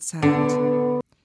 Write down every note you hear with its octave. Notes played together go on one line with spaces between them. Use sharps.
D3 B3